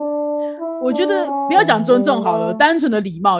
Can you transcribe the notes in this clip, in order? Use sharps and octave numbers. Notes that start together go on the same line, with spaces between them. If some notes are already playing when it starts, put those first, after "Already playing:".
Already playing: D4
E4
D4
C#4
E3
G3
A3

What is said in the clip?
我觉得不要讲尊重好了，单纯的礼貌。